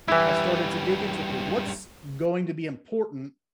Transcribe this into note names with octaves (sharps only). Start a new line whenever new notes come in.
F#2 E3 G3 E4